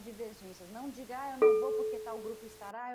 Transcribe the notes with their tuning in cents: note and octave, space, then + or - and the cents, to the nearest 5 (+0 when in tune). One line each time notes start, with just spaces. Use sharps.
A4 -25